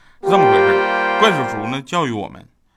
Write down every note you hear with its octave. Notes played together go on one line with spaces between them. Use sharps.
G3 A#3 F4 G4 C5 G5